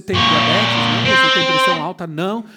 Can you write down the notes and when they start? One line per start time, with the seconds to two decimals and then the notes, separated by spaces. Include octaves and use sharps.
0.13 A#2 C#5
1.05 C4